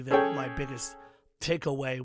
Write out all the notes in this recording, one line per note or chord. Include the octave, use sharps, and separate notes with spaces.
C#4 G#4 A4 C#5 G5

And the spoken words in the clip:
the my biggest takeaway